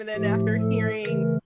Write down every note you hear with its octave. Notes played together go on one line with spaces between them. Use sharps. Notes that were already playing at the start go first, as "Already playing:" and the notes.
A2 F3 A3 G4
A4
C#3 E3 A3 A#4